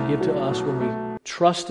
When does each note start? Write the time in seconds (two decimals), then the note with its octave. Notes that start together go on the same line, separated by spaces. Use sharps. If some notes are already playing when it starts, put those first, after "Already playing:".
Already playing: C2 A3
0.21 F#3
0.51 B2
0.80 A3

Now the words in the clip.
give to us when we trust